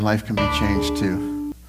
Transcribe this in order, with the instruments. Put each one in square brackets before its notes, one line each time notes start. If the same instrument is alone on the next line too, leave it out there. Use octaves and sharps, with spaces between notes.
[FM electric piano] D2 B5 [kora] D4
[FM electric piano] G#4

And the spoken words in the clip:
life can be changed too.